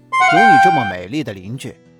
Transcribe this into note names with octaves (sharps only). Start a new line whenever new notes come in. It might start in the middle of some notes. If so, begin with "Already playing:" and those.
C6
F#5
F5
G5